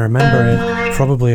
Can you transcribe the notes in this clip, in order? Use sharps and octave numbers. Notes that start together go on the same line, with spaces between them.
F#2 A#2 A#3